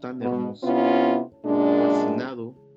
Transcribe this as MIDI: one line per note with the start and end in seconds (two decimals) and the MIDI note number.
0.21 0.47 47
0.63 1.20 48
0.63 1.20 59
0.63 1.20 61
0.63 1.20 64
0.63 1.20 65
1.45 2.24 42
1.45 2.24 46
1.45 2.24 56
1.45 2.24 62